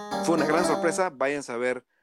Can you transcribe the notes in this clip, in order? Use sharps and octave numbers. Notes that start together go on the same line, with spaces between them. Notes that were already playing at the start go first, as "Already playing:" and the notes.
Already playing: G#3
G3 A#3 C#4
E2
B3 D#4
G3
D#4
C#4 E4
G3